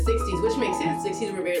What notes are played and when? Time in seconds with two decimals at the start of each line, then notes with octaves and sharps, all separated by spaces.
0.06 B3 E6
0.20 D#6
0.32 E3 B5
0.47 A5
0.59 B3 B5
0.67 G#5
0.72 A5
0.85 E3 G#5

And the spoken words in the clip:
60s, which makes sense. 60s were very